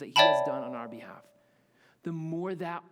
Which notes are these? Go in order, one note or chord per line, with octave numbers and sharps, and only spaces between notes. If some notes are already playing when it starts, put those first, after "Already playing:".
C#5 D5 E5 G5 A5 B5